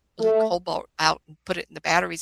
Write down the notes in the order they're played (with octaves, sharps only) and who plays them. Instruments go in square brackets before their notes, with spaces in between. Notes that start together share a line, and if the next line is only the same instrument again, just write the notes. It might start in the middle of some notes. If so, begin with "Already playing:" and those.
[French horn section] A3